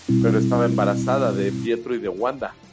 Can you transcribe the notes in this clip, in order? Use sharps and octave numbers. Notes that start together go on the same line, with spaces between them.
B2 G3 C4 E4